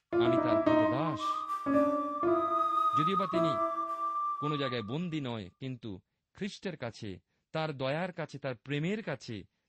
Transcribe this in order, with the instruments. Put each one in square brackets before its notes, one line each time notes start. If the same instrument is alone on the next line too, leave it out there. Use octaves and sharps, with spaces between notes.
[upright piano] F4 [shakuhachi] D6
[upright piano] E4
D#4
E4
[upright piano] D#4 [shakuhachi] C6
[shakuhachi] D6
D#6
D6
[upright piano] C#4
[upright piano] D4 [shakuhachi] D6
[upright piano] F4
[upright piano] E4 [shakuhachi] D#6
[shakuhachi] C#6
[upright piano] E4 [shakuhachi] D6
[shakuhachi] D6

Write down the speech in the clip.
আমি তার কৃত দাস যদিও বা তিনি কোন জায়গায় বন্দী নয়, কিন্তু খ্রিস্টের কাছে, তার দয়ার কাছে, তার প্রেমের কাছে